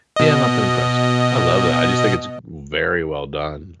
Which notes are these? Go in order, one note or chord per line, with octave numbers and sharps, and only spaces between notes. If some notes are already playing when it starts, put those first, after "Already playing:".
B2 D#5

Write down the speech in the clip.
Yeah, I'm not that impressed. I love that. I just think it's very well done.